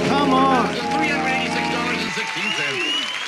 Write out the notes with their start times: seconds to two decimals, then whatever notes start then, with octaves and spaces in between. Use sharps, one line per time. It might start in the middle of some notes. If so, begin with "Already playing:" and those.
Already playing: F2 C#3 G#3
0.10 G#5
0.46 G#5
0.80 F2 D#3 A#3 D#4 G#5
1.14 G5
1.49 G#5